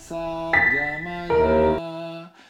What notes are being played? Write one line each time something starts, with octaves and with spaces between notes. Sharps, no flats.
A6 B6
D#2 A#4